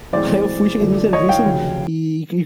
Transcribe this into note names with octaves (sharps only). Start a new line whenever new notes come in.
B1 A2 E3 G#3 C4 C5 D5
F#2 D3 F3 A3
C#5 D#5
F5 G5
F1 D#2 C#3 F#3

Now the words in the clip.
Aí eu fui, cheguei no serviço e,